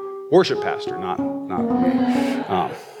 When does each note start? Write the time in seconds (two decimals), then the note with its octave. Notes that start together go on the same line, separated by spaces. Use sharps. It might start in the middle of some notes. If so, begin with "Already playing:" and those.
Already playing: G4
0.55 G#4
0.87 F#4
1.19 C#4
1.58 A#3
1.70 B3
1.82 C4
1.98 B3
2.15 C#4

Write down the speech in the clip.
worship pastor, not, not me. Um,